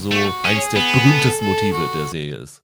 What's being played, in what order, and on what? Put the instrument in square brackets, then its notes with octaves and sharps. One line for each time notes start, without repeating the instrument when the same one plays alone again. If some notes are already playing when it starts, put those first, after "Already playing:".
[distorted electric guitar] A3 [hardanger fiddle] F#4
[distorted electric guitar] C#4 [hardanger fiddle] G#4
[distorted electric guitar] B3
[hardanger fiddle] A4
A4
F#4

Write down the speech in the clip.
so eins der berühmtesten Motive der Serie ist.